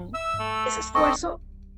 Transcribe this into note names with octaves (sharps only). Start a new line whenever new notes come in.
E5 E6
A3
C4 A4 D#5 C#6